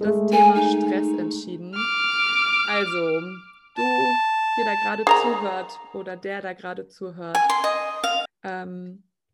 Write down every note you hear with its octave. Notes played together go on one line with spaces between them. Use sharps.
G#3 A3
G#5
D#4
D6 F6
A5
G#4 A#4 A#5
G#5
C6
D#5
F5